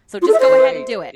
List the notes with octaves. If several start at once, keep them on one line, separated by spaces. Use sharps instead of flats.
F4
A4
E5
C5